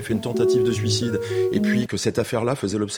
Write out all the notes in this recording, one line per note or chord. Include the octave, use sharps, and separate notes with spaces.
A3
F#4
G#2
A#4
F#4
G#3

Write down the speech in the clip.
fait une tentative de suicide, et puis que cette affaire-là faisait